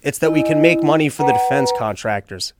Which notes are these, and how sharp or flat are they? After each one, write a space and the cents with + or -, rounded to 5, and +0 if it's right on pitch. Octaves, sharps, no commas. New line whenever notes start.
E4 +0 D#5 -15 G#5 +0
B4 +0 F#5 +20 A#5 +20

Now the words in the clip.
It's that we can make money for the defense contractors.